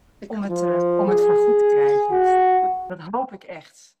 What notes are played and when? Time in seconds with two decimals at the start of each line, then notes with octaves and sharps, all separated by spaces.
0.49 F3
1.08 G#4
2.11 F#4